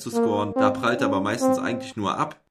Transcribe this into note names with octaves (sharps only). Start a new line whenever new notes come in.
A#3
C4
C#4
C4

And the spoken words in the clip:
zu scoren. Da prallt er aber meistens eigentlich nur ab.